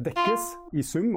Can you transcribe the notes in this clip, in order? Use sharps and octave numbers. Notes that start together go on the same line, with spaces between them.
F4